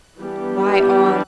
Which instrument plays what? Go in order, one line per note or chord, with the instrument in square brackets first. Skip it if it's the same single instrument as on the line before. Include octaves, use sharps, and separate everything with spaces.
[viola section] E3 G3 B3 D4 G4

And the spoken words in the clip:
Y R